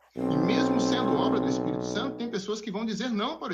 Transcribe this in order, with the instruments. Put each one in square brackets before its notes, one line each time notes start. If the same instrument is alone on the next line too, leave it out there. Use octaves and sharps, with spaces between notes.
[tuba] B1 [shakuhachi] C4